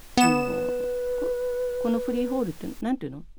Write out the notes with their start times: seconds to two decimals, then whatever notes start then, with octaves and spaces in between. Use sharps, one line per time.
0.17 B3 B4 E7